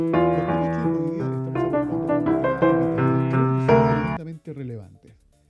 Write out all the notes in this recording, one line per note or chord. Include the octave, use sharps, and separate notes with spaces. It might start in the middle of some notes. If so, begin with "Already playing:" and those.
Already playing: E3
E2 F4
E2
E3
C3
C2 F4
D4
E3
D4
C2 E4
C5
E3 C5
C3
C3
D2 A#4